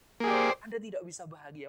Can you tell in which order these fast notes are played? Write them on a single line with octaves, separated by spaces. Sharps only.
A#3 G#4 G4 D5 C5